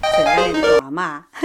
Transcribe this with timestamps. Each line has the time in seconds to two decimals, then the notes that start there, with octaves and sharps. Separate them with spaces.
0.03 D#5 G5
0.14 D#5 G5
0.26 F5 G#5
0.37 G#4 C5
0.54 D#4
0.63 A#4 D5